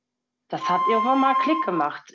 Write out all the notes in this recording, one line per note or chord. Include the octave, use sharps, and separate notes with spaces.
C6